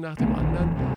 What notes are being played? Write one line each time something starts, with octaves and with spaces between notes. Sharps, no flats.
C2 C#3 A3 B3
A#1 D#2 D3
D1 E2
D2 G2 C3